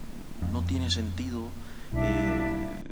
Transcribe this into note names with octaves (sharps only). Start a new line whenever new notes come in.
F2
B1 G3 A#3 D4 E4 E5